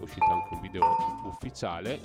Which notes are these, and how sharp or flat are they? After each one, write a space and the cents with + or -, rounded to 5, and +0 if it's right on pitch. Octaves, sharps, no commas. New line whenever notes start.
A5 -20
A5 +45